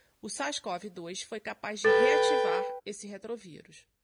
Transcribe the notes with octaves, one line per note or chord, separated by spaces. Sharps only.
A4 B4 G5 A6